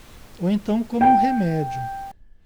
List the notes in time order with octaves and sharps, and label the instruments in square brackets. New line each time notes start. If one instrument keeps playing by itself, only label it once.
[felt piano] G5